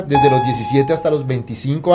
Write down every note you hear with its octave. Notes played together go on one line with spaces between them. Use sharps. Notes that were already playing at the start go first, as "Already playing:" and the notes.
G#5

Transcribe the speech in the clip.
desde los 17 hasta los 25